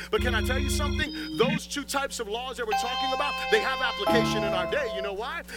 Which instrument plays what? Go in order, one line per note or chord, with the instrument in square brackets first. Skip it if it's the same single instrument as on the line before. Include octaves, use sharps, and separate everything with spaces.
[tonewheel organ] B1 F2 G#3 F4
D#4
D#3 F3 G#3 A#3
[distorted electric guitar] C5 [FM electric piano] G5
[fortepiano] D2 E4 G#5 [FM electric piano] E5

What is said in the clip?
But can I tell you something? Those two types of laws that we're talking about, they have application in our day. You know why?